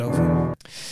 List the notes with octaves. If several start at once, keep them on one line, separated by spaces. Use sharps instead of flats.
E2 B2 D3